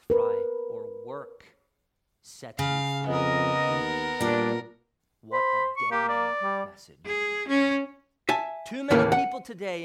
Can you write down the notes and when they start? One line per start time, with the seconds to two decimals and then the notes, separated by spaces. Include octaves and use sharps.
0.10 A#4 B4
2.59 C#3 F5
3.07 F2 B3 A#4 D#5
3.68 D#2
4.21 A#2 G3 D4 D5
5.33 C5 B5
5.77 C#6
5.91 A#3 G4
6.09 D5
6.43 G3
7.05 G#4
7.48 C#4
8.29 E5 G#5 A5
8.90 D#2 A2 C#3 E3 A#3
9.12 F#5